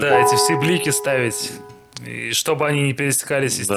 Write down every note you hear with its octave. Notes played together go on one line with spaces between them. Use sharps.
G#4 F#5 B5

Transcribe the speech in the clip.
да, эти все блики ставить. И чтобы они не пересекались с да.